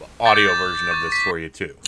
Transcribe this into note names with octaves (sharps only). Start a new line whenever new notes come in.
D6 G6 A6
G6
A6
C#6 G6
B6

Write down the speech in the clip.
audio version of this for you too.